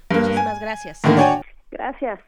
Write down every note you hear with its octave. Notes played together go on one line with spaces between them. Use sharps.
G2 A#3
G#5
A2 D3 D#3 A#3
D4 F#4 C#5 G5 G#5